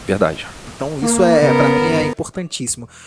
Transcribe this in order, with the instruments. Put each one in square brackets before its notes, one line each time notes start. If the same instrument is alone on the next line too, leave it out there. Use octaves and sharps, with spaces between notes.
[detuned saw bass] A#3
[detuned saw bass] C#3 [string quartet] B3 A#4
[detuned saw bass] G1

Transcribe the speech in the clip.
Verdade. Então isso é, para mim, é importantíssimo.